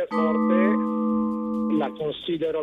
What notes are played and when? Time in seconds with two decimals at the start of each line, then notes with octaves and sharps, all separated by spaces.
0.11 A3 D#4 B4 A5 C6 D6